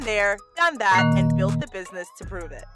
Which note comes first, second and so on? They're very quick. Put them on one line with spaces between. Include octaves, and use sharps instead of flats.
A#2 A#3 D#3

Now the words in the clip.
there, done that, and built the business to prove it.